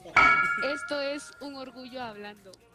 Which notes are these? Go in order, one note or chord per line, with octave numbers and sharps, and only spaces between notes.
E6 F6 G#6 C#7 D7